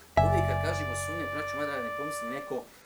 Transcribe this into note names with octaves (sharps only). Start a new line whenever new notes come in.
F#1 D5 E5 G#5